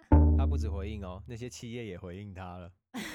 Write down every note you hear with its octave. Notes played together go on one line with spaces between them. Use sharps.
D#2 D4